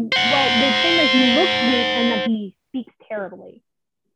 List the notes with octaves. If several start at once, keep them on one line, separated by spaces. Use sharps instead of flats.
C5 F#5